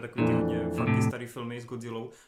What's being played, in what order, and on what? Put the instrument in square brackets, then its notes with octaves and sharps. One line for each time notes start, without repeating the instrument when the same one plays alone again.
[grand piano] F2 E3 A3 D4 [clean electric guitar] A#2
[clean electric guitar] A#2
A2 C3